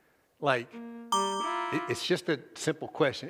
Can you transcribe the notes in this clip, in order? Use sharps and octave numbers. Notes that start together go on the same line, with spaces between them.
A#3
G3 A#5 D6 G7
E4 F4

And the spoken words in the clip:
Like, it's just a simple question.